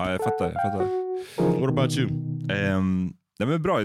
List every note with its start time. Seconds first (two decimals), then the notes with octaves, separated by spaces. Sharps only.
0.19 A4 F#5
0.56 F5 G5
0.80 F#4
1.38 C#3 E3 F3 D#4 G#4 A#4
1.69 B2 D#3